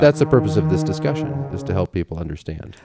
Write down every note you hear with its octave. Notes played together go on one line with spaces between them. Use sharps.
D#3
C#3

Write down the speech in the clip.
that's the purpose of this discussion: is to help people understand.